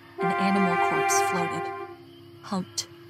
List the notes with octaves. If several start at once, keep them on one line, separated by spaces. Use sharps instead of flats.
F4 G4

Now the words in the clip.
an animal corpse floated, humped